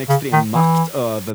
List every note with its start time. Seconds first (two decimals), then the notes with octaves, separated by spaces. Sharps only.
0.09 C#3
0.32 D#3
0.55 E3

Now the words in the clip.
extrem makt över